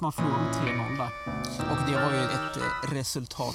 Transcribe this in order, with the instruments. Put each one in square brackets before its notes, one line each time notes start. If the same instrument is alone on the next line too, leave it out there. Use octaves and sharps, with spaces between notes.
[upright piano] A#2 [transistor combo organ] E3 C#4 D#5
[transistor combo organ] D5 [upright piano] A#6 C#7 D7
[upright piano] D2 B2
[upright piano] E1 D6 [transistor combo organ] D#3 G4 E6
[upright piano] C#5 F6 A6
[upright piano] B5 F#6 B6 [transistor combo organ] D#6 E6